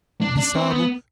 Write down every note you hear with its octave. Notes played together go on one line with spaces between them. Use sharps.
D4
D4
C4
B3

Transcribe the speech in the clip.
bisabo